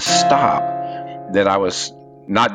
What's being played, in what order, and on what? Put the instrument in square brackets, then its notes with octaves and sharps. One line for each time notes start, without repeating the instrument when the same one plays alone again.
[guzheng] C#3 F3 E4